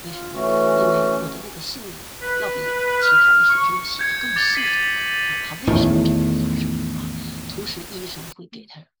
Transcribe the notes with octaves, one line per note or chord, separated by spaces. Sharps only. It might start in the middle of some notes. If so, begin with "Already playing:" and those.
F4
E3 A3 C#4 F#4
B4
F6
C#6
G6 G#6 C#7
D6 A6 F7 G7
G#6 B6 C7 D#7 F#7
A1 E2 A2 D#3